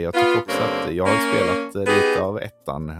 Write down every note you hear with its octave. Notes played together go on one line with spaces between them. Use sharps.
B3 F4
G2 D3 A#3 C4 C#4
A#3 C#4
B3 D#4 G4 G#4